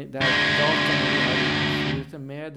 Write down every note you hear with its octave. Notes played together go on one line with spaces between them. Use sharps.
D2 G#3